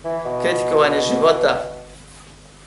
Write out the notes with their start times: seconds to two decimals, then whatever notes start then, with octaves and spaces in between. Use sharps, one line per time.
0.05 E3
0.25 B2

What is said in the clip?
kritikovanje života,